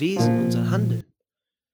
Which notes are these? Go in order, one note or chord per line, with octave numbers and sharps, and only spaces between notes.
A#2 F3